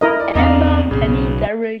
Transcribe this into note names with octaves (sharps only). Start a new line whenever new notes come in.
E4 A#4 D#5
D5
E2 C4 D4 D5 D#5 F5 A#5
B1 C#3